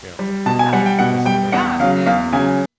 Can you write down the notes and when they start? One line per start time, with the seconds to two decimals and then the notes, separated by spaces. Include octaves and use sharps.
0.19 G3
0.46 B2 A5
0.59 G#5
0.73 G3 F#5
0.86 G5
0.99 B2 F#5
1.26 G3 G5
1.52 E2 F#5
1.80 C#3 F#3 F5
2.06 E2 F5
2.33 C#3 F#3 G#5